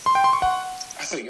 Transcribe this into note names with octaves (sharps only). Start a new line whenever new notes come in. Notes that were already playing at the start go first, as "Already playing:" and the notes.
C6
G5
C6
C#6
F#5